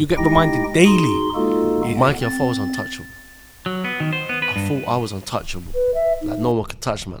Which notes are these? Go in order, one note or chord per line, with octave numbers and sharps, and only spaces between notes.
G#3 D#4 E4 G4 G5 A#6
D#4 F#4 G#4 C6
G#3 A#3 D#4 F4 F#4 A4
B3
C4 A6
F#3
B3
D#3
C5
B3
B4
G2
B4
E5
D#4